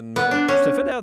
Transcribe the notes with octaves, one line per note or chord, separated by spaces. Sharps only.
B3
D4
C#4